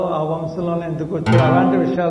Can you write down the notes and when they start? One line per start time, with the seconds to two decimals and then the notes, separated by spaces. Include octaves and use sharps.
1.26 A2
1.32 A#2
1.38 C3